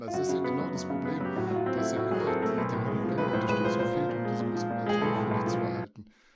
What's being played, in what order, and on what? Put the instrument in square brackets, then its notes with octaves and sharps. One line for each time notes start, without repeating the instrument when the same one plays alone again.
[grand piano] F4
[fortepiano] F#2 [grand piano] F#4
[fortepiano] C#3
B3
F#3
F#2
C#3
B3
[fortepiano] F#3 [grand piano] G4
[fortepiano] A2 [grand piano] F#4
[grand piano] F#4
[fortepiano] F#3
[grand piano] F4
[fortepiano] C4
[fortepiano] A3 [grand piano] E4
[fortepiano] A2 [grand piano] F#4
[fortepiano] F#3 [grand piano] G#4
[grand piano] A#4
[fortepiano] C4 [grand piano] A4
[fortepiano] A3 [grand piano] A#4
[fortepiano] B1
A2
G#3
F3
[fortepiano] B1 [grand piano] B4
[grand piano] B4
[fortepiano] A2 [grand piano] C5
[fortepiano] G#3 [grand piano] B4
[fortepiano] F3 [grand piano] C5
[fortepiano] A#2 [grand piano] C5
[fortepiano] F3
A#2
G#3
A#2
F3
A#2
[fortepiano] G#3 [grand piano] G#4
[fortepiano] B1 [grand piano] A4
[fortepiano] A2
B1
F3